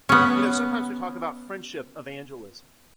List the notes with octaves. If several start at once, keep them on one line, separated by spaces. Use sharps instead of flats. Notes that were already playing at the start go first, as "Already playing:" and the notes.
B3 C#4